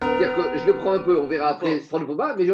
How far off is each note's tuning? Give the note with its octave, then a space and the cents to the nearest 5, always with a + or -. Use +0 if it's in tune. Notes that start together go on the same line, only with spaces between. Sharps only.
B3 +35 A#4 +0